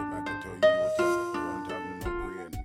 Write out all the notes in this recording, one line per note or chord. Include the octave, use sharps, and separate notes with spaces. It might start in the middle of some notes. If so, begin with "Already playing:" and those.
Already playing: D4
C5
D#5
F4
D4
A4
F4